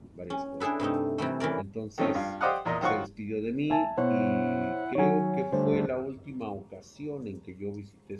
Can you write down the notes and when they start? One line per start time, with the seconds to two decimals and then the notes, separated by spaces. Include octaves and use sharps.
0.30 C#4
0.60 D4 E4 G#4 A4 B4
0.80 G2 C3 A3 D#4
1.18 C3 E3 G3 A3
1.40 E3 C#4 A#4 D5
1.98 D#3 F#3 A3 C4 C#4
2.15 G2 F4
2.41 G4 C5 D5 D#5 F5 F#5
2.65 E2 A#2 A#4 D#5
2.81 D#3 F#3 F4 C5 F#5 C#6
3.70 E5 G#5 A5
3.98 B2 E4 C5 C#5 F#5
4.95 D#3 F#3 C#5 G#5
5.52 D3 G3 A3 C5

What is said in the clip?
varias cosas. Entonces se despidió de mí y creo que fue la última ocasión en que yo visité